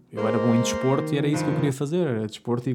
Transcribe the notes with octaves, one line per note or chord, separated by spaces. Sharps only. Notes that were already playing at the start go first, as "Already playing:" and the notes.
G#3 A#3 C5
D#3
G2 F3